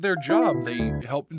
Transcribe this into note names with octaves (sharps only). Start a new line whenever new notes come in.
F5
E4
B6
B2
G#6
D2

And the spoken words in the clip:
their job they helped